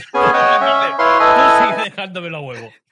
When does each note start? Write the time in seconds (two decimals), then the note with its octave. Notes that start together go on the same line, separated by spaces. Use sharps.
0.14 B3 C#4 G#4 G#5
0.34 C#5 D#5 F#5 G5
0.61 C#4 E5
0.99 E4 B4 C#5 F5 C6
1.20 E4 A4 B4 D#5 G#5